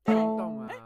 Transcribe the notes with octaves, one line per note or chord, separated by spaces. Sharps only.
A3